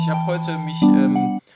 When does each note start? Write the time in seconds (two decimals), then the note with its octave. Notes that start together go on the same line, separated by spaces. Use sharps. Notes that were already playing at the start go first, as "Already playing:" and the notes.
Already playing: E3 A5 B5
0.14 G5
0.82 G3 B3 D4
1.15 F#5